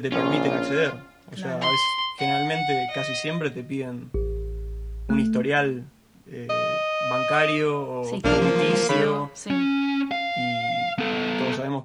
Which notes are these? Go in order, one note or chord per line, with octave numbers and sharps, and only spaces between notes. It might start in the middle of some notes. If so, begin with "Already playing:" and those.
A#1 C#4 F4
C6
F#5
F#5
D#5
A1
A3
D#5
B1 A#3 D4 F6
F3
C#3 B5
C#4
F5
B3 A4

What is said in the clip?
te permiten acceder. O sea, a veces, generalmente, casi siempre te piden un historial eh, bancario o crediticio. Y todos sabemos